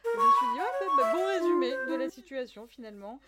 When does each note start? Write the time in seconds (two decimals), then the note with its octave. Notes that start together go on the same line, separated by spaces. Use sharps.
0.05 A#4
0.19 C#6
0.36 B5
0.58 F#5
0.72 C#5
0.87 C#6
1.01 E5
1.18 E5
1.40 F4
1.68 C5
1.88 E4